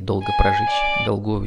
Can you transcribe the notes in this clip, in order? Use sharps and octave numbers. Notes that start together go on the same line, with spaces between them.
G#5
D5